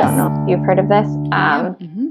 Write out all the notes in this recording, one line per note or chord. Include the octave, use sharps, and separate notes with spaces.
D2